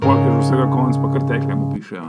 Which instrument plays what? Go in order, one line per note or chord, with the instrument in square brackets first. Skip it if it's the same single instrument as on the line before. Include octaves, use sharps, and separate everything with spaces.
[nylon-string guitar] G#2 C#3 A#4